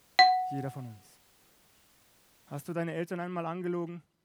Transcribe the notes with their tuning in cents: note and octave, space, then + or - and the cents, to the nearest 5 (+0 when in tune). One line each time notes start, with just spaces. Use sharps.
F#5 +0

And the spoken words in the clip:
Jeder von uns. Hast du deine Eltern einmal angelogen?